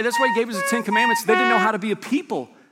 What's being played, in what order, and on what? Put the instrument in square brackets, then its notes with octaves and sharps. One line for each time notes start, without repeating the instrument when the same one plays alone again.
[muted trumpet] A#5
C#5
A#5
F#4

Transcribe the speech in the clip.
That's why he gave us the Ten Commandments. They didn't know how to be a people.